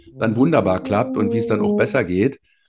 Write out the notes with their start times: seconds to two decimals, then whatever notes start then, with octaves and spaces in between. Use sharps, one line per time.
0.11 C3
0.47 D#3
0.83 C4
1.18 A#3
1.54 G#3